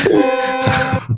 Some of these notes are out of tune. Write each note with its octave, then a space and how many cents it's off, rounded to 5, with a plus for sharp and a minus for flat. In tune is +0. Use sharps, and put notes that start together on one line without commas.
C4 +0 B4 +40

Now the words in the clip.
ครับ